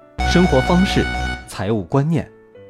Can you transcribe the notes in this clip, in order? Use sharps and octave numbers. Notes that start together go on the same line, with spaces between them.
B1 F#5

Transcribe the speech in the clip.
生活方式、财务观念，